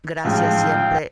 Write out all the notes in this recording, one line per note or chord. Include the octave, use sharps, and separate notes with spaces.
A1 G#2 F3 F5 G5